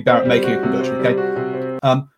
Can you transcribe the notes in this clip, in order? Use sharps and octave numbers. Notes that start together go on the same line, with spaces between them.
C4
G3
F#4
C3
C4
G3
F#4
C3
C4